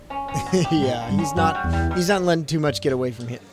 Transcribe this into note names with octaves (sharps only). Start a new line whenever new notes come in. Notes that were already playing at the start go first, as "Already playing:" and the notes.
C#4
C#4
F#3
G4
G2
A2 D3
D3
G2
C#4
F#2 F#4
G3
E2
G3
G3
B3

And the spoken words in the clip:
yeah, he's not he's not letting too much get away from him.